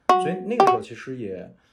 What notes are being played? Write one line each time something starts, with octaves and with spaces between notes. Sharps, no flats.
F#4
G4
F#4